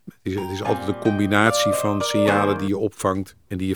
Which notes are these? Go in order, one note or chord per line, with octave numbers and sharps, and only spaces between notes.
G5 A#5
A#2 G3 C4 F5 G#5
D#5 G5
D5 F5
C5 D#5
A#4 D5
D#3 A#3 G#4 C5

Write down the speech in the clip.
Het is, het is altijd een combinatie van signalen die je opvangt en die je